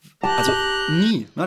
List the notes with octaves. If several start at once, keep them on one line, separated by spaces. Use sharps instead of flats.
G4 A5 A#5 F#6 G6